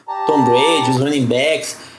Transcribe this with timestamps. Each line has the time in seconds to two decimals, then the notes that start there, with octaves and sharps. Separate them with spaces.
0.08 G4 D5 A5 A#5